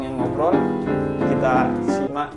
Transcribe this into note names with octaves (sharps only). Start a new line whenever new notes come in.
G#2 F3 G#3
D#3 G3 B3 F4 G#4
D3 G#3 C4 G4
D#2 D3 F3 G#3 C4
G#2 F3 B3
G3 D4 G4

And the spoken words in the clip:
yang ngobrol, kita simak